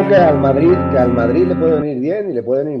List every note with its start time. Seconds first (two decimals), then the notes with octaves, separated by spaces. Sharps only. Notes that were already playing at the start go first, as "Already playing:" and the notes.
Already playing: C#3 G3 G4
0.17 F2
0.43 C#3
0.69 F2